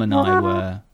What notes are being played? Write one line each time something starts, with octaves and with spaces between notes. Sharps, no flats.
C#4
F#4
F4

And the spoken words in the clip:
and I were